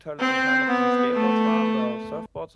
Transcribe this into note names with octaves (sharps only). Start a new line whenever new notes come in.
C4
B3
A3